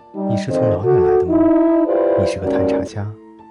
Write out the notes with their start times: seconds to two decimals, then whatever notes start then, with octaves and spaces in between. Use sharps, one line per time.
0.15 G3 D#4
0.49 F2 D3 D#3 C4 C5 D#5
0.84 F#4 A4
1.29 D#4 E4
1.86 E4 F4 G4 B4 C5 D5
2.42 D#2 G#2 C#4 F#4 A#4 D5